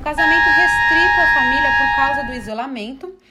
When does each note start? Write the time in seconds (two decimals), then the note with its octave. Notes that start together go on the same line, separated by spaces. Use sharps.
0.18 G#5 A#5